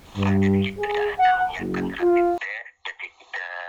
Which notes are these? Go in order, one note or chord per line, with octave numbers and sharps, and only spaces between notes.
G2
G#4
F#5
F#1
F4